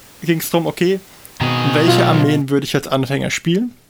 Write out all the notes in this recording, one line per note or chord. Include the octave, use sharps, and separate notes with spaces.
B2 D#3 C4 G#4
B1 F4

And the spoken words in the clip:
ging es darum, okay, welche Armeen würde ich als Anfänger spielen?